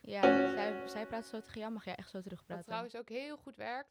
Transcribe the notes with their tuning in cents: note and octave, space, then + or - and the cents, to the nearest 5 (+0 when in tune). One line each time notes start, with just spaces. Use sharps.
C#4 +0 F#4 +0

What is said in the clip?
Ja, zij, zij praat zo tegen jou, mag jij echt zo terugpraten. Wat trouwens ook heel goed werkt.